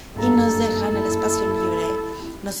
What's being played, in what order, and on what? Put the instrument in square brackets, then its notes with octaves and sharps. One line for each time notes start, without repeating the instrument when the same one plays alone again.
[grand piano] F#1 G2 A#5 [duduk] A4
[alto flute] E4